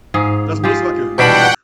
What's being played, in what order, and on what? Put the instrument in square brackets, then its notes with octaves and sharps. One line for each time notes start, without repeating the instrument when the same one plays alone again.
[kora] G#2 G#4 F5
G#3 F4 G4
[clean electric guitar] E2 G3 D4 [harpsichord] B2 B5 [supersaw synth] F#5 G5